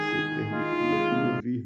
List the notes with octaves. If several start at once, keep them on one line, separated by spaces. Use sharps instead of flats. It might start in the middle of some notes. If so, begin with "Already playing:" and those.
Already playing: D#3 G#3 G#4
D#3
D#3
D#4 F4
D#3
G#3
C3